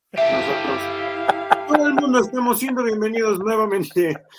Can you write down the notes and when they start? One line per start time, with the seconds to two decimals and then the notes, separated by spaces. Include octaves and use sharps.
0.18 E4 G4 A4 E5 F5